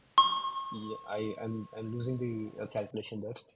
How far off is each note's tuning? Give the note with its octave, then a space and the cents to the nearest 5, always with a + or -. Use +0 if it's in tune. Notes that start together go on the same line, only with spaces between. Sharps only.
C#6 -45